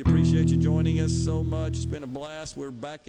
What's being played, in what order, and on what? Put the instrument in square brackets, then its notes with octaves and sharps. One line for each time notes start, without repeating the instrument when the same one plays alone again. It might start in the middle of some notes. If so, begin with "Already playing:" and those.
[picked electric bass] E2 B2 E3